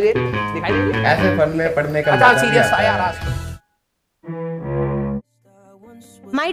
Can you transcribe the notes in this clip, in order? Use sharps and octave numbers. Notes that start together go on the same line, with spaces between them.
B2
G#2
G2
A2
G2
G#5 F#6
E3
C#2